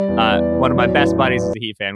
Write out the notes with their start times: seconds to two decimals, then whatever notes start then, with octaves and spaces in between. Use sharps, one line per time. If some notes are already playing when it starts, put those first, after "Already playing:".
Already playing: G3 D5
0.08 E2
0.30 E2
0.52 E2
0.75 F#3
0.97 A1
1.18 F#3